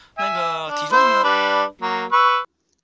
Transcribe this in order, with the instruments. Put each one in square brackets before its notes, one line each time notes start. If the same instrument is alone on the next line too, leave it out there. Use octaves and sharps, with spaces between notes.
[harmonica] E5 G#5
D4
E4 C5
G3 D4 B4
F#3 A#3
B4 C#6 E6